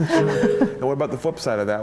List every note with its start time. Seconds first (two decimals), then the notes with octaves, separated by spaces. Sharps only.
0.14 D3 G3 C4 G#4 A#4
0.33 B4
0.43 G#4 A#4